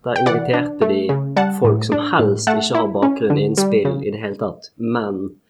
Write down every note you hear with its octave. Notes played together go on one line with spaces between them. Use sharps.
G5
E3 D5 F#5
D4
A3
C#3
G3 F#5 A5
A2
D4
A2
A3 F#5 A5
E4
C#4
D3
G3
C#3